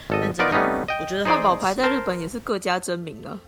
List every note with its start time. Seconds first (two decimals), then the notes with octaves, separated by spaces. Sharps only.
0.10 G#1 A4 D#5
0.39 B3 D#4 F4 A#4 D5
0.52 G3 A3 B3 C#4 D#4
0.88 D#5 G5
1.25 D#4 G#4 C5 D5
1.83 A#4 C5 A5